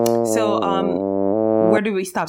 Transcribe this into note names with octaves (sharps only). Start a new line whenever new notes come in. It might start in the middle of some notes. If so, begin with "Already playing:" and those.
Already playing: A#2
A2
F2
G2
A2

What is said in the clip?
So, um, where do we stop?